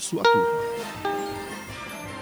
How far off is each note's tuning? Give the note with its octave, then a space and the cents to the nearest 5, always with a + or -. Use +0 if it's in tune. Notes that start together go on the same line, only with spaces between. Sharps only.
A#4 +5
G4 +35